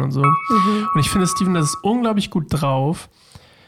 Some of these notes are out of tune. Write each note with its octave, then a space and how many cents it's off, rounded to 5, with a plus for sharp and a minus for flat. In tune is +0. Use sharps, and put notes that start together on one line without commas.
C#6 +15 E6 -35